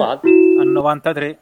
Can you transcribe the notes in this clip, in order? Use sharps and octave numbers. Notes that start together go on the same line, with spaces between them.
E4 F#4 E7